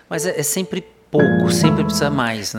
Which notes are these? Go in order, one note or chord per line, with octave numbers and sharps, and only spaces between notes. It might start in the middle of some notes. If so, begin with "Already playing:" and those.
A4
G2 A#2 F3 G#3 G#6
E2 G#2 A3 B5 E6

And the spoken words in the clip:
Mas é, é sempre pouco, sempre precisa mais, né?